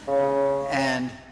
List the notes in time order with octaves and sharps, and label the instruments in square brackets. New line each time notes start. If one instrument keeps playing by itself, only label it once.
[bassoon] C#3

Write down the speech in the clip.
And,